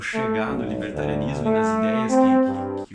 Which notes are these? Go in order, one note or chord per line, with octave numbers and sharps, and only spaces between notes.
A3
B1
D2
A3
C4
G2